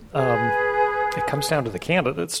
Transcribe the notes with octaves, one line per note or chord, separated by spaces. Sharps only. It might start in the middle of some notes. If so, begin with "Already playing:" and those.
G#4 B4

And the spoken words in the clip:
um, it comes down to the candidates